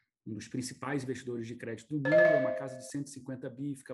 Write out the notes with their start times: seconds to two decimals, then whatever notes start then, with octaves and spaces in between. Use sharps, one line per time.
2.05 C5
2.12 D#5
2.18 C5
2.25 E5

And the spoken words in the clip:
um dos principais investidores de crédito do mundo, é uma casa de 150 bi, fica